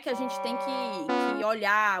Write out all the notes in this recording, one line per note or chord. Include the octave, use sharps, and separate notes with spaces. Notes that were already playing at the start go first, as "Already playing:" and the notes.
G3 C#5
B3 C#4 F4